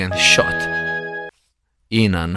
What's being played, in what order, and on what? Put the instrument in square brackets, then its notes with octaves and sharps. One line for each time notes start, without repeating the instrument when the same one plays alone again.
[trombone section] E2 [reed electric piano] D#5 [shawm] G#5 [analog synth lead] G#6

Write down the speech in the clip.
en shot innan